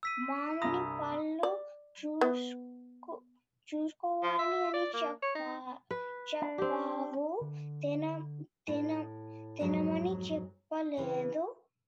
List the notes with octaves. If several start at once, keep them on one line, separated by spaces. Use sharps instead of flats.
E6 B6 D#7
C2 G2 A#5 B5 D#6 A#6
D5
B3
F3
E5
D5
A#3
C#5
D#4
B4
D4
C4 G4
D3
A2
F2 G#2 F#3
C#3 E3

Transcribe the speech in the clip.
మామిడి పళ్ళు చూసు చూసుకోవాలి అని చెప్పా చెప్పావు. తిన తిన తినమని చెప్పలేదు.